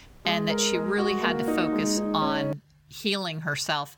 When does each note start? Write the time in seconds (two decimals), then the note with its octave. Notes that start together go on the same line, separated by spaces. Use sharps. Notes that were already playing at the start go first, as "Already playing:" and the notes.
0.25 G#3
0.49 A#4
0.73 G#3
0.98 F#4
1.23 A#3
1.48 D#4
1.72 G#3
1.97 D#4
2.21 C#4